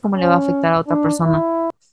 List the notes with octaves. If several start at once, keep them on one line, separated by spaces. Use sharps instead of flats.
C#4
D4
E4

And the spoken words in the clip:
cómo le va a afectar a otra persona.